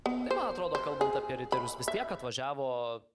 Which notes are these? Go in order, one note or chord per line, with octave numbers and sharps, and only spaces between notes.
B3
C5
C5
G#4
B5
E5